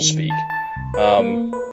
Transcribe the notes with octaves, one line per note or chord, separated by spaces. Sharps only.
D#3
A5
A5
C2
B4
A#3
B4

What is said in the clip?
speak um